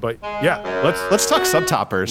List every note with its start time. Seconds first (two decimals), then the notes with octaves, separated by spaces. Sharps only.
0.22 G#3
0.65 F#2
1.36 F#4